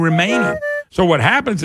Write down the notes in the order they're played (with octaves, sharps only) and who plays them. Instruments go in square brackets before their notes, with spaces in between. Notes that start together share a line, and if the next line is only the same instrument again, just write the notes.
[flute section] F5
F4 G#4 B4 D#5
D#5
D5